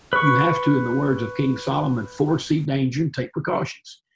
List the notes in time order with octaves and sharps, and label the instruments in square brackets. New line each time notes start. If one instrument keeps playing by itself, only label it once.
[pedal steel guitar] B4 C#6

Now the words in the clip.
You have to, in the words of King Solomon, foresee danger and take precautions.